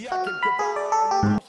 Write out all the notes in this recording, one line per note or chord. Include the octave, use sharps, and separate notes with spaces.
F#4
F6
B5
G#4
D5
A4
G4
G#2